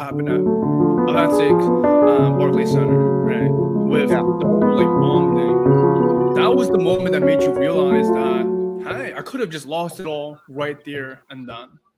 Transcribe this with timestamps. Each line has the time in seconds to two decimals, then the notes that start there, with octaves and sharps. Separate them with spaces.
0.11 D3
0.29 F#3
0.46 A3
0.62 D3
0.80 F3
0.98 B3
1.14 D4
1.32 G#4
1.50 F3
1.67 B3
1.84 D4
2.02 G#4
2.18 C#3
2.36 F#3
2.53 A3
2.71 C#3
2.88 C#3
3.05 F#3
3.23 A3
3.41 C#3
3.58 F3
3.75 G#3
3.92 B3
4.10 F3
4.27 F3
4.44 G#3
4.62 B3
4.79 F3
4.96 C#3
5.13 F3
5.31 B3
5.48 F#4
5.66 C#3
5.83 F3
6.00 B3
6.17 F#4
6.35 F#3
6.52 C#4
6.70 F#4
6.87 C#5
7.04 F#3
7.22 C#4
7.39 F#4
7.56 C#5
7.74 F#3
7.91 A3
8.08 F4
8.25 F#3
8.42 F#3